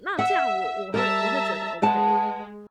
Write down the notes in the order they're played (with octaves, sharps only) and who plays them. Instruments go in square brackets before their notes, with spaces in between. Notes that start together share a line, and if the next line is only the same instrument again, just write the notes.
[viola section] E5 [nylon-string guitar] F#5
[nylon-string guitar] G3 A#4 [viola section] E5 A5 A#5
[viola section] G#3 [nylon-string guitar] B4 F#5 A5